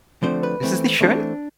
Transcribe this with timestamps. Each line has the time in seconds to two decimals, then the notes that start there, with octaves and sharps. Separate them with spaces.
0.23 D3 F3 A3 C4 C5
0.43 B4
0.63 E3 A3 C4
1.01 E3 A3 C4 D4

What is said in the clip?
Ist es nicht schön?